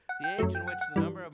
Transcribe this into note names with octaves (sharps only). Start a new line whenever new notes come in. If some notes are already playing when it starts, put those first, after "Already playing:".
F#5
G5
F#2 F#3 A3
G5
F#5
F#5
G2 E3 G3